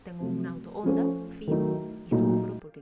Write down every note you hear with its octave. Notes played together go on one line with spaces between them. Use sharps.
C3 F#3 A3
F3 A3 C#4 A4 C5
D#3 F#3 A3 D#4
A#2 F#3 A3 D#4